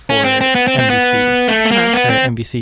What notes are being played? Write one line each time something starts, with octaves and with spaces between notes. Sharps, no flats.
C#4
C4
C4
B3
C4
C4
B3
A3
A#3
B3
C4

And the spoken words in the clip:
for NBC Uh huh. or NBC